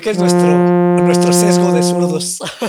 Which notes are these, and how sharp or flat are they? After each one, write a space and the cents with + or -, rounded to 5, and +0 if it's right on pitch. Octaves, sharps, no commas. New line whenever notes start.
F3 +20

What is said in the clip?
que es nuestro, nuestro sesgo de zurdos.